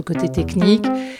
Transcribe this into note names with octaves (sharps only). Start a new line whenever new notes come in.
C3
E2
G#3
C4